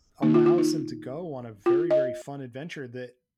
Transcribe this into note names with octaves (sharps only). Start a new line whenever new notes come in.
D#3 A#3 D#4
F4
F4
D#4
F4
D#5